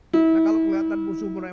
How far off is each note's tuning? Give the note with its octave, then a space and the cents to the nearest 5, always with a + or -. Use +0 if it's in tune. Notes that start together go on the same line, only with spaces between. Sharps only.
E4 -30